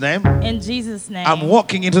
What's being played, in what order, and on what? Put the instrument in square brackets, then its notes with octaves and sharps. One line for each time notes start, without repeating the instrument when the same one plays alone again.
[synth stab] C#2 G2 C#3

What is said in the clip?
name, In Jesus' name. I'm walking into